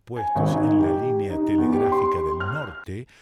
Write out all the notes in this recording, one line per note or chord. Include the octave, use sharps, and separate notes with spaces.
G#5
G#1
D#4
G4
D#4
E2
G4
C6
F6